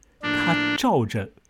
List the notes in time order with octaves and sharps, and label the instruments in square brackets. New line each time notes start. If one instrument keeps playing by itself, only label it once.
[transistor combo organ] A2 F3 A#3 [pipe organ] D4